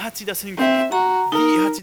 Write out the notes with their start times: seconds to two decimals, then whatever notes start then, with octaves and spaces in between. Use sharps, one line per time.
0.57 C4 E5
0.92 F#4 A#5
1.32 D#4 A#4